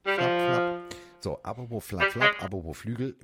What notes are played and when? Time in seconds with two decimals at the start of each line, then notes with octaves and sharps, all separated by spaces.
0.06 G3
0.18 F3
2.00 G3
2.21 G#3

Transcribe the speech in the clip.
Flap, flap. So, apropos flap, flap, apropos Flügel.